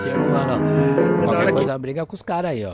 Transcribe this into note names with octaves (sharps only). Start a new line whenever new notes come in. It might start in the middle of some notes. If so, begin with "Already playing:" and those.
Already playing: G2
D#3 F#3 B3
F#2
D#3 G#3
C#3
F3 A3
G#2
E3 G3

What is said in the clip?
Tipo, mano, ó, hora qualquer que- coisa briga com os caras aí, ó.